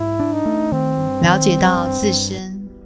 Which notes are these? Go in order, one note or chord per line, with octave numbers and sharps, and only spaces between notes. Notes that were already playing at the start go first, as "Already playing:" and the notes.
Already playing: G#2 E4
D4
D#4
A3
D#3 C4
G2
D#3
G3
G2
G2